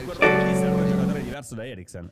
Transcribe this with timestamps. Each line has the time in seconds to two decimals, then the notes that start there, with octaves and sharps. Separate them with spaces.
0.22 C#2 F#3 F#4 A4 D5